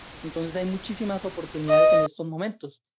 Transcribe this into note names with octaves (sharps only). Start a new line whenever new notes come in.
D#5